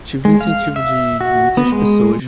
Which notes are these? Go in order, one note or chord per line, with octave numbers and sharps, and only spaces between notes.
G#3
F5
E5
F#4
B3
G#3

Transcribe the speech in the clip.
tive o incentivo de, de muitas pessoas